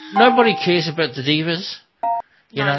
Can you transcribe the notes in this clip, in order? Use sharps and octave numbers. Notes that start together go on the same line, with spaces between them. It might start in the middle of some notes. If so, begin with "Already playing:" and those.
Already playing: D#4
G5 C6
F5 A#5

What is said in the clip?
Nobody cares about the divas. You no, know?